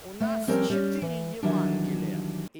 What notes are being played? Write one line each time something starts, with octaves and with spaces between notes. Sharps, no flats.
A3
F3 G3 C4 C#4 A#4 D5
G3 C#4
E3
D#3 E3 F#3 G3 D4